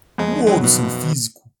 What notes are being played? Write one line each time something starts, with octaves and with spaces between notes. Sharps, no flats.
F2 F3 G#3
D#3
F#2 F#3 G#3
B2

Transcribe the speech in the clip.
O ouro, sendo físico,